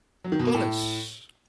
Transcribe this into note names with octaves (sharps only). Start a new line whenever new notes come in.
F#3
D#3
B2
A#3
A2